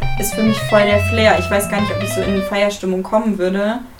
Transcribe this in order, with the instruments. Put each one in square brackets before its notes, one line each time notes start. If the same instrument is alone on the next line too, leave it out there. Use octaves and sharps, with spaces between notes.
[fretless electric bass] C3 [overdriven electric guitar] G5
[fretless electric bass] A#3 [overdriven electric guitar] G5
[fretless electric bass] F#3 [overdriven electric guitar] D5
[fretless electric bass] C3 [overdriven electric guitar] C#5
[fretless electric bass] C3 [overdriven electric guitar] D#5
[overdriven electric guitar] E5
[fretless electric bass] A#3 [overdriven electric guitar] F5
[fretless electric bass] F#2 [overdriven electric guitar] E5
[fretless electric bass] G#3
F3
F2
A#3
F3
[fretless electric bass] A2 [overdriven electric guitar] C5
[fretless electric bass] A2 [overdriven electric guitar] D5
[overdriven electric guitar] D#5
[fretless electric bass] B3 [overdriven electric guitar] E5
[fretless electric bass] C2 [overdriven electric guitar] D5
[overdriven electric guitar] D#5
D5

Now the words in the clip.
ist für mich voll der Flair. Ich weiß gar nicht, ob ich so in Feierstimmung kommen würde,